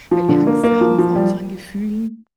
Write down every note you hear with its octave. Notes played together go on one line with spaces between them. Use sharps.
F3
D3
A#3
A#3
F3
F3
G3